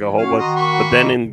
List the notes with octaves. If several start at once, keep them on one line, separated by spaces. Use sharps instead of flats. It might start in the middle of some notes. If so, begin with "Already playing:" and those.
C#4 F#4 C#5 F5
D#3 D#5 A#5 C6
A#3 B5 C#6
D#5